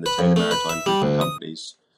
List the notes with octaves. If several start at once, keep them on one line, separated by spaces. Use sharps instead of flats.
B4
F2
A3
B4
E5
G3
D2
D#6